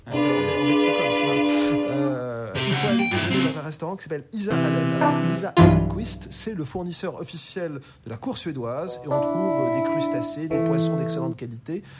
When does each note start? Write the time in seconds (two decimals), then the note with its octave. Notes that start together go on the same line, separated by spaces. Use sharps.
0.11 D4 F4 G#4 B4 D5
2.55 C3 G4
2.71 C#3 F#5
2.87 A#3
2.99 G5
3.11 G2 E4
3.31 C#3 C4
4.50 C3 E3
5.01 D4
5.57 B1 G2 E3 F4
8.87 B2
9.11 D4 E4
10.51 E3 A3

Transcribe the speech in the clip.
En baie, en Oui. baie- en baie de Stockholm, c'est ça. Euh, il faut aller déjeuner dans un restaurant qui s'appelle Isa Allen. Alors, Isa Enquist, c'est le fournisseur officiel de la cour suédoise et on trouve euh, des crustacés, des poissons d'excellente qualité